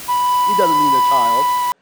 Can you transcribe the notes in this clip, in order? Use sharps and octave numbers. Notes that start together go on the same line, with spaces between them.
B5